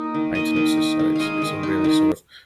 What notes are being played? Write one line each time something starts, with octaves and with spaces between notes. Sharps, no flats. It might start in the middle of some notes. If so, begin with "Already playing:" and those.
Already playing: A#3 D#4 A#4
D#3
A#3 D#5
D#3
D#4
D#3
G#3 D#5 F5
D#3
D#4
D#3